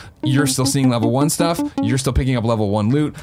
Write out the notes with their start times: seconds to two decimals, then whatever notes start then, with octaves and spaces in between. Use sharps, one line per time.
0.23 D#4
0.31 D4
0.38 C#4
0.46 C4
0.64 C#4
0.84 C4
1.03 D4
1.21 D4
1.40 D4
1.59 D4
1.78 C#4
1.87 D4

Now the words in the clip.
You're still seeing level one stuff. You're still picking up level one loot.